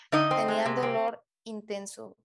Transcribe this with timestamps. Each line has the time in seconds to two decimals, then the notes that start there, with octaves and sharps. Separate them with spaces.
0.12 D3 D#4 D#5
0.31 C4
0.48 G#3
0.65 C3
0.83 C4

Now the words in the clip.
tenían dolor intenso.